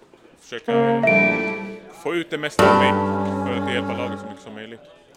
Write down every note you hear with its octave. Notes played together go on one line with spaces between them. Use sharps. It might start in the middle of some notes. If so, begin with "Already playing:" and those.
C#3 A#3
A#1 G3 A3 E4 E5 D7
G2 C#4 G4 A4 D5